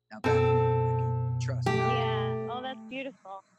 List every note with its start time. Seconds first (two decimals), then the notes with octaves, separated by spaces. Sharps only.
0.24 F#2 B2 C4 A4
1.66 A3 G4